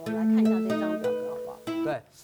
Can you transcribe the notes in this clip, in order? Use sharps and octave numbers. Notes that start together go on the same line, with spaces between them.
A3
E5
D#4
B4
E4